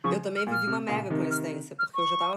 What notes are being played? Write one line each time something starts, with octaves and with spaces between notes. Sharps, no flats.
C#3 F3 C#6
F6
A#2
F6
C3
A#2 C#3
C3 D#3
F6
F6
C#6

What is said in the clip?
Eu também vivi uma mega coincidência, porque eu já tava